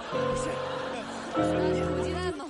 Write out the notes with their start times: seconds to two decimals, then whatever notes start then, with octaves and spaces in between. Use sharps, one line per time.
0.12 F#1 B4 C5 C6
1.35 E1 E2 D#4 F#4 C5 F5 E6